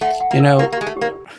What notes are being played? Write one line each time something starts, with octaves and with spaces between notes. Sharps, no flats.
A3 F#5
F#5
A#3
A#4
A#3 G4
A#3
G#3 G4
A3
A#3 G4